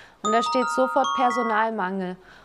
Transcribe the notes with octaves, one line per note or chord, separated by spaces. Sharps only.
D#6
A#5
F6
C#6
B6